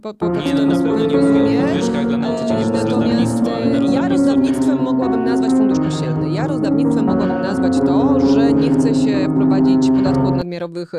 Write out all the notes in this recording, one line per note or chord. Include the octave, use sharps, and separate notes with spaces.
F3
C#4
F3
A3
C#4
A2
F#3
A#3
A#3
A#3
A2
A2
A#2
A#2
A#2
C#4
F#3
C#4
C3
C3
C3
F#4
C3
C4
D#3
D#3
D#3
D#3
C#4
A#3
F#3
F#3
F2
C#3
F2
C#3
D#3
C3
C3
D#3
C3
C3
C3
C#2